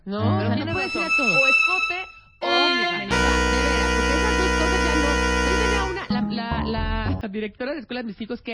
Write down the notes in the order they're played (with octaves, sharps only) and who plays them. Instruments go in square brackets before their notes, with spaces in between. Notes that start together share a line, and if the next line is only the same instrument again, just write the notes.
[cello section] G#2
[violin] E6
F4
[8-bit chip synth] B1 A#4 B4
[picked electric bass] G#3
D2
E1
F#2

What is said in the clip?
No, o Pero sea, no puedes ir razón. a todas. O escote o o minifalda. O sea, de veras, porque esas dos cosas ya no. O sea, yo tenía una, la, la, la directora de escuela de mis hijos que